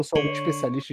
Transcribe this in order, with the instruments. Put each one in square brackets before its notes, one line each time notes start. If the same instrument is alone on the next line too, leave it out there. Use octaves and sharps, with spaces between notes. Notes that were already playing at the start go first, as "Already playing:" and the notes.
[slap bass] D3 [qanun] C#5